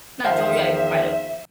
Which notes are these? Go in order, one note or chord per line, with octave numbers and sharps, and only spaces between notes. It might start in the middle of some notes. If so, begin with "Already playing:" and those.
E2 D#3 F3 C5 E5 F5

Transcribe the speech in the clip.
那你就会越来越快乐。